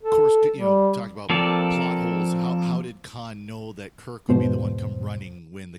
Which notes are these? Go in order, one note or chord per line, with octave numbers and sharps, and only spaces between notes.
A4
G3
F3 A#3 C4 A4 D5
E2 G#2 B2 C5